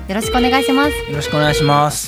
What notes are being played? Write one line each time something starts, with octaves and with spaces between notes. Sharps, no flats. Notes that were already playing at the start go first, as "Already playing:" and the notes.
A4
A#4
B4
A#4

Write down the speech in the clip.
よろしくお願いします。よろしくお願いします。